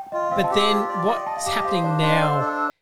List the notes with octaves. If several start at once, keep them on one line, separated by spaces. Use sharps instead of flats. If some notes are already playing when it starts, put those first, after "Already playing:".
Already playing: G5
F4 D#5
C4 F5
A5
G4 G5
F4
D5
D#5 G5
D#5 A5
F5
G4 G5
C5 F5
D4 D5
C5 D#5
A4
D4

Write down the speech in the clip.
but then what's happening now